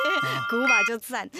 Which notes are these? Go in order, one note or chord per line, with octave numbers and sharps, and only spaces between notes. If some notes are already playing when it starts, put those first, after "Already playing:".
Already playing: D6 F6 C7 G7
F6 C7 D#7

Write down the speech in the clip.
古巴就赞。